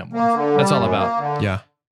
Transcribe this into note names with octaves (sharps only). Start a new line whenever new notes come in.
A#3
D3
G3
F#2
A#3
D3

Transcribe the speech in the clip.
xenomorph. That's all about Yeah.